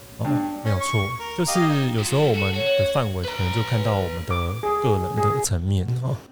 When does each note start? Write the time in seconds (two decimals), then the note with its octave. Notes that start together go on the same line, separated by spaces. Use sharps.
0.25 G2
0.65 C#4
0.80 C#6
1.20 A#4
1.48 G4 D#5 F5
1.69 D#4
1.99 F#2 F4
2.18 A4
2.35 F#4
2.55 F#4 C#5
3.25 B4 A#5
4.31 D6
4.63 G#4
5.18 G#4